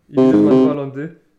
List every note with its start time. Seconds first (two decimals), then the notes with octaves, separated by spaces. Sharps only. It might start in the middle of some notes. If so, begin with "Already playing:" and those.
0.17 C3
0.33 G#2
0.50 C3